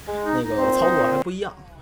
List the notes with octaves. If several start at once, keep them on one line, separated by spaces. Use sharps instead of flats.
G#3
D#4
D#4
C4 C5
A#2
D#4
A#2